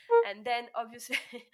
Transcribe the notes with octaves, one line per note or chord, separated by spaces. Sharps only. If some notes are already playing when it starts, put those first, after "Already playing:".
A#4